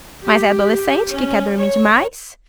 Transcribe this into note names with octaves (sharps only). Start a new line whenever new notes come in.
G4
C#4
C#5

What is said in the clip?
mas é adolescente que quer dormir demais.